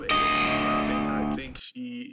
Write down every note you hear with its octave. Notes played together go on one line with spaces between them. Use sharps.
D2 D#5